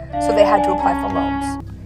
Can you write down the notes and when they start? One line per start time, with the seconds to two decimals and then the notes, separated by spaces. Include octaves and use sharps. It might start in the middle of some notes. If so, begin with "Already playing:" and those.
Already playing: E5
0.13 D4 F5
0.47 F#5
0.58 G#5
0.69 A5
0.80 C#4 A#5
1.14 C#4